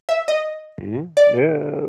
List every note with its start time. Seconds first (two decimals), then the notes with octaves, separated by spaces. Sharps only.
0.09 E5
0.28 D#5
1.17 D5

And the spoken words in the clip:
Mm, det